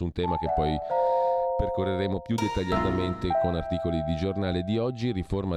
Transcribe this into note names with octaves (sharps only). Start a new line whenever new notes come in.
G#5 A5
D5 E5 F#5
C5 F5 A#5
A#4
B1 G#2 F4 E5 E6
E5 G5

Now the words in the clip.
un tema che poi percorreremo più dettagliatamente con articoli di giornale di oggi, riforma